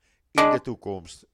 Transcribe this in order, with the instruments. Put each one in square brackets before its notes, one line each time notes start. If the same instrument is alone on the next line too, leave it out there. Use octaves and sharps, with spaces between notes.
[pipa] G#3 D4